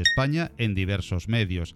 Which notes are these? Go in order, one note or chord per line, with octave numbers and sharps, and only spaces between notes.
A#6